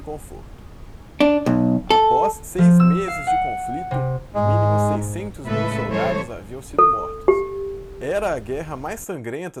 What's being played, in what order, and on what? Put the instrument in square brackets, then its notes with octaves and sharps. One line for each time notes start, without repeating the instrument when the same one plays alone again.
[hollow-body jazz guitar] D4
B1
A4
[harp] F3
E6
F5
F#5
C3
[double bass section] G#2 [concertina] G#3
[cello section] A2 C#3 G#3 A4 B4 E5
E3 G3 G#3 A4 C5 C#5
[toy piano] A4
G4